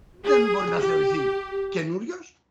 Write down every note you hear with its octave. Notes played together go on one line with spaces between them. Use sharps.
G#4
G4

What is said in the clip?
δεν μπορεί να θεωρηθεί καινούριος.